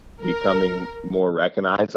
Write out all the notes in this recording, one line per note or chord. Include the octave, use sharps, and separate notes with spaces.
A#4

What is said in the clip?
becoming more recognized.